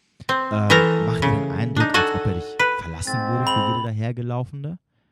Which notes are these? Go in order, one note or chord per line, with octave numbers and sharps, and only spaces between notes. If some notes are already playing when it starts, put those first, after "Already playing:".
C4
E3 A3 A4 A#4 A#5
C#3
D4 D#4
F#4 A4 F#5 G#5
B4
G#2 C4 A6
B5 F#7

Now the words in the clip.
Ähm, macht er den Eindruck, als ob er dich verlassen würde für jede dahergelaufene?